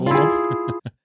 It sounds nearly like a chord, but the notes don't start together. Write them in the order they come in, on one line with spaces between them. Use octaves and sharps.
F4 E4 G#4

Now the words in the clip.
Wohnungen.